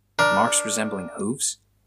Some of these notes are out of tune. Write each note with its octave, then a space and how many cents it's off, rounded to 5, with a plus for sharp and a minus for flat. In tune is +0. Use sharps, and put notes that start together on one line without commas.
D4 +0 A#4 +15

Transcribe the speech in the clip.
Marks resembling hooves?